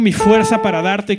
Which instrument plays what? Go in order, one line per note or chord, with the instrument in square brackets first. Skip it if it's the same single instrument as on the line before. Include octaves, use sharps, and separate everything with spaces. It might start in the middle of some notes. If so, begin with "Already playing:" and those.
[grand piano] A4